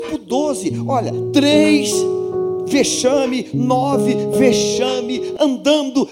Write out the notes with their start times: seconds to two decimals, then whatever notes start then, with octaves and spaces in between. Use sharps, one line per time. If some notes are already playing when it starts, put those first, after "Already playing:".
Already playing: A#4
0.30 F#4
0.70 A#2
1.11 F#4
1.52 G#3
1.92 F#4
2.32 F#4
2.72 D#4
3.12 A#4
3.53 C#3
3.93 G#3
4.33 G#3
4.73 A#4
5.14 F#4